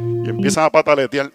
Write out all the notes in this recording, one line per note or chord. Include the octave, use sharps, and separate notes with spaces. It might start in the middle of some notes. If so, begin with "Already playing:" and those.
Already playing: A#2 F4
G3